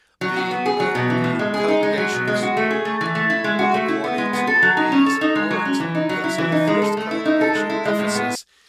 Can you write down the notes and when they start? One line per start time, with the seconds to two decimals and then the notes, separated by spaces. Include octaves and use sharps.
0.21 F#3
0.37 F#4
0.51 B3
0.66 G#4
0.80 F#3
0.95 B2
1.10 E3
1.24 A2
1.39 G#3
1.54 G#4
1.68 D#4
1.83 G#3
1.98 F#3
2.13 B2
2.27 G#3
2.42 F#4
2.57 A3
2.71 G#4
2.85 A3
3.01 E3
3.15 A3
3.30 E4
3.44 G#3
3.59 F#4
3.74 A3
3.88 E4
4.04 B3
4.18 G#3
4.33 B3
4.47 A4
4.62 F#3
4.77 D#4
4.92 C#4
5.06 A4
5.21 D#4
5.36 G#3
5.51 F#3
5.65 C#4
5.80 E3
5.95 D#4
6.09 F#3
6.24 E4
6.38 E3
6.52 D#4
6.67 G#3
6.82 A4
6.97 A3
7.11 E4
7.26 D#4
7.41 A4
7.55 G#3
7.70 E4
7.85 G#3
7.99 A2
8.15 B3